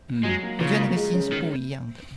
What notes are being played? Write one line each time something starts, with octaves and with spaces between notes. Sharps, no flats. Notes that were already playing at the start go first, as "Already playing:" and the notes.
F#3 G#3
A#3
C#3 F4
A#4
G#3
C#4
D#3 G#4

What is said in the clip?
嗯，我觉得那个心是不一样的。